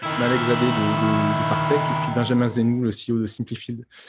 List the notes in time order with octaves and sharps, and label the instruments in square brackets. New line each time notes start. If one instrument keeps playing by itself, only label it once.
[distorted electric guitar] D#3 E4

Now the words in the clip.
Malekzadeh de, de, Partech et puis Benjamin Zenou, le CEO de Simplifield.